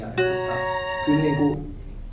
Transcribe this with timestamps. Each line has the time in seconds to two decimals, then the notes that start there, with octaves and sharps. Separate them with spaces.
0.18 F#4 C#5 A#5